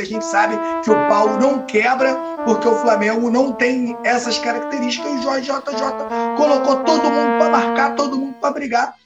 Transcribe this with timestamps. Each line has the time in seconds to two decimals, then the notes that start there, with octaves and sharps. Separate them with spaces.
0.14 E4
0.89 D4
1.25 C4
2.00 E4
2.38 D4
3.11 A3
3.86 A#3
4.23 D4
4.98 E4
5.73 A3
6.10 A#3
6.46 C4
6.84 A#3